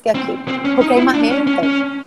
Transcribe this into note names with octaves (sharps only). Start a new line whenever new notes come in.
C4
C4
C#4
D#4
E4
D4
C#4
C#4
C#4